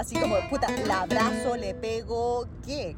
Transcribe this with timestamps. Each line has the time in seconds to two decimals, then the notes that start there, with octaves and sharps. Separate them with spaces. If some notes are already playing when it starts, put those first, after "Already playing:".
0.15 E4
0.24 F4
0.68 B3
0.77 C4
0.85 D4
0.92 E4
1.10 B3
1.20 A3
1.28 B3